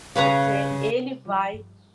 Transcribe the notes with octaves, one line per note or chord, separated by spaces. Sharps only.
C#3 B4 C#5 A#5